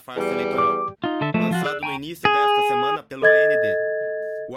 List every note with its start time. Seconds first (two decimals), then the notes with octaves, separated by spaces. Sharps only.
0.16 E2 G3
0.58 D6
1.04 D#4 F4
1.21 D3 A4 E5
1.34 F3 G#3 A3 E5
1.51 F3 F4 F#4
1.65 G#4 D5 E6 F#6
1.83 G5 G#5 A#5 C#6
2.25 G#4
3.22 A4 D#5 G#6 A6